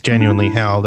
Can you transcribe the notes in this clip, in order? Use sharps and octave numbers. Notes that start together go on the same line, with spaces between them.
A#3
D4
E4